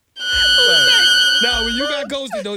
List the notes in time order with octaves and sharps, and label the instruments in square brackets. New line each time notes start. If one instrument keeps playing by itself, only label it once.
[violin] F#6 G6